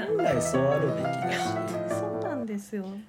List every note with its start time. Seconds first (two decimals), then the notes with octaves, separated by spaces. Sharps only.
0.08 E3
0.19 F5
0.28 E2 E5
0.36 D#5
0.45 E5
0.54 C3 C#5
0.71 C#5
0.77 E3
0.88 D#5
0.99 C3
1.05 F5
1.22 F3 F#5
1.39 F#5
1.45 A2
1.56 E5
1.68 F3
1.74 D#5
1.91 A2 D5
2.13 A2
2.25 D5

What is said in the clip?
も本来そうあるべきだし、そうなんですよ、